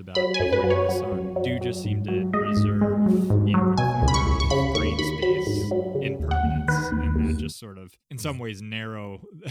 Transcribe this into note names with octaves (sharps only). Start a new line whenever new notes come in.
F#3 B5
G#5
F#2
B4
F#3
C#5
F#3
F#2
F#3
F#3
G#2
F#3
G#3 D#5
G#2
G#3
F#3
G#2
F#3
B2 G#5
C#2
B5
C#6
C#2
C#6
C#3 B5
D#2 C#6
D#2 B5
F#3 B5
G#2
F#3
C#3
D#2
F#5
D#2
D#3 B4
D#2
D#2